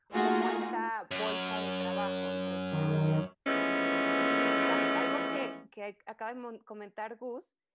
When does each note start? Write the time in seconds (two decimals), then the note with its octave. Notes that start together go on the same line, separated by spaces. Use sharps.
0.13 A3 A#3 D#4 F4 F#4 G#4
1.11 F#2
2.73 D#3
3.47 E3 F3 G#3 A3 B3 C#4